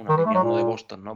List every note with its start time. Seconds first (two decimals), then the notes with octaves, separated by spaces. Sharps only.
0.09 D#3
0.17 E3
0.26 A3
0.34 F#3
0.43 A#2